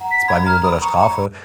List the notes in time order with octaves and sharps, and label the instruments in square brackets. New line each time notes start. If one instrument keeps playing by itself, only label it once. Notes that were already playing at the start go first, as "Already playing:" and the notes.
Already playing: [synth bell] F#5 A#5
[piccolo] B6
[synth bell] B5 [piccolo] G#6
[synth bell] A#5 [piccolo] F6
[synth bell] B5 [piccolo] D#6
[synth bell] A#5 [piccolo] C#6
[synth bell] A#5 [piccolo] C#6